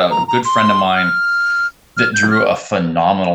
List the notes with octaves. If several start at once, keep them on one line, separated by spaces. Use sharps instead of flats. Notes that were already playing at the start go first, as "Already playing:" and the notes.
A#5
A#5
C6
F6
F6
G6
F6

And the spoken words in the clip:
a good friend of mine that drew a phenomenal